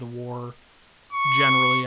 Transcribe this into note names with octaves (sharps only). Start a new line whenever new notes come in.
C#6